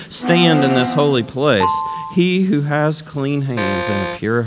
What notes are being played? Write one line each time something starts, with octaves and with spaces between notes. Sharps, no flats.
E3 F3 B3 C4
A5 C6
F3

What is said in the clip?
stand in this holy place? He who has clean hands and a pure